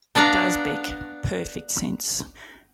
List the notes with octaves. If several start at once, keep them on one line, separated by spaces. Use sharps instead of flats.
B3 D4 D5 F5 A#5